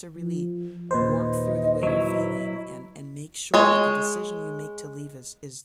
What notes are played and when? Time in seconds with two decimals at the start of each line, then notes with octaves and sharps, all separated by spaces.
0.17 F3
0.91 D#2 A#2 B4 C5 D#5
1.83 F#3 E4
3.54 G#3 C#5